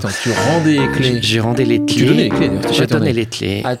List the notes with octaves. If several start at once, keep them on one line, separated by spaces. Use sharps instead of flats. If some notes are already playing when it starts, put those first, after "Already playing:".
A6
G#1 A#4 E5 A6
C#2 A#4
D4
C#2 F#2 G3
A#2 E3 A#3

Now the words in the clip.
tu rendais les clés. J'ai rendais les clés. Tu donnais les clés d'ailleurs. Je donnais les clés